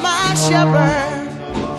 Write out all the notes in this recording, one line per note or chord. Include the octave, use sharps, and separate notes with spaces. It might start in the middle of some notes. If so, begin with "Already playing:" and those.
D#3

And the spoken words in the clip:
my shepherd,